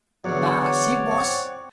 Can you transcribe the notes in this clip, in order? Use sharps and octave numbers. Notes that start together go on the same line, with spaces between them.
E2 D3 F#3 C#5 D5 F#5
C4 C#6